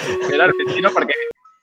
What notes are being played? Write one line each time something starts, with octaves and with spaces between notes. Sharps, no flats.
F#4
A#4